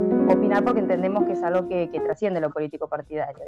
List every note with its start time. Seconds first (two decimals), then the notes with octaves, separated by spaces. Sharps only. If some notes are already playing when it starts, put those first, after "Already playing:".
Already playing: F#3 G#3
0.11 B3
0.19 C#4
0.28 B3
1.20 F4
1.97 G#4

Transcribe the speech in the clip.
opinar porque entendemos que es algo que, trasciende lo político partidario.